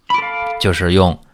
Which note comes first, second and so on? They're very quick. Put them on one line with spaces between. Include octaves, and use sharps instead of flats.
B5 D6 A4 F5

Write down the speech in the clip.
就是用